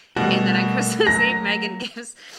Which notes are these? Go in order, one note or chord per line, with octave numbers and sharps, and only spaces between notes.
B2 G3 A3 A#3 F#4
F#3 A#6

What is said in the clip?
And then on Christmas Eve, Megan gives